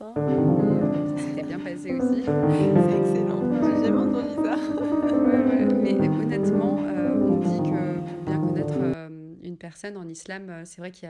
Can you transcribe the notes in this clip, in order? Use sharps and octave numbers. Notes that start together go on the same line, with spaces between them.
D3
C3
D#3
F3
G#3
C4
D4
C4
B3
D3
D#3
G3
F3
G3
B3
D4
D#4
D4
G#3
C4
D4
D4
D#4
D4
D4
D#4
D4
C4
B3
C4
B3
G#3
B3
G3
D#3
G3
G#3
D4
D4
D4
C4
G#3
G3
F3
F3
D#3
F3
D#3
F3
D3
C3